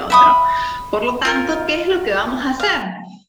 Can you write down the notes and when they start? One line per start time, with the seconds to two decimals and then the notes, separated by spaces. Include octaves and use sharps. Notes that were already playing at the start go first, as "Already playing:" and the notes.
0.10 E5 B5 D#6
1.25 F4 A#4
2.60 F5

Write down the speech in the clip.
otro. Por lo tanto, ¿qué es lo que vamos a hacer?